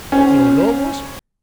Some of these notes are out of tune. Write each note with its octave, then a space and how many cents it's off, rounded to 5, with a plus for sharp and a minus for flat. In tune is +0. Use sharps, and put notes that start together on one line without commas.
C#4 +0 C5 -10